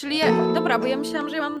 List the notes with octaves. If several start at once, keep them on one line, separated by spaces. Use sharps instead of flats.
F3 A3 A#3 E4 F#4 A4 C5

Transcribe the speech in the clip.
czyli ja, dobra, bo ja myślałam, że ja mam